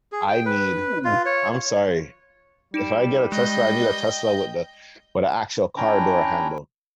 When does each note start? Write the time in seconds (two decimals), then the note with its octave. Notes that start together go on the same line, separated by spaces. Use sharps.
0.12 G#4
0.28 G5
0.46 B4
1.04 F4
1.26 C#5
2.74 G3 D#4 D7 E7
3.32 G#3 D#5 G5
5.77 C#4 D4 E4 G5 A#5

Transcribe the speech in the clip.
I need. Ooh. I'm sorry. If I get a Tesla, I need a Tesla with the with an actual car door handle.